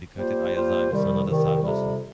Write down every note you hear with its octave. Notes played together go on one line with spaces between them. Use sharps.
G3 A#3 F4 C5
G3 A#3 F4 C5
C2 C3 D#3 G3
C2 C3 D#3 G3
F2 C3 G3